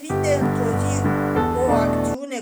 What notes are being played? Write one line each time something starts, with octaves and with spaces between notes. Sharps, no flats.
G1 G4
G2 D3
G1
G2 D3
E2 A4
B2 A3 D4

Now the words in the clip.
vinde într-o zi o acțiune